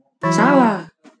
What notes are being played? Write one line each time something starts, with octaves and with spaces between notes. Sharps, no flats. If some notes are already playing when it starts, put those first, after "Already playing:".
E3 F#3 E4